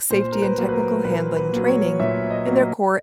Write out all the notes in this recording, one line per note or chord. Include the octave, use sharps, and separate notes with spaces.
A#2 C5
A#4
B4
F#3 A#3
B4
A#4
A#2 B4
B4
F#3 A#3
C#5
A#2 E5
D#5
F#3 A#3